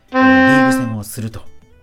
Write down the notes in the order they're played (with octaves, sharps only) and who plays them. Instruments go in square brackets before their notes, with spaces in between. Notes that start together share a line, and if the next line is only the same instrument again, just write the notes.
[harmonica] C4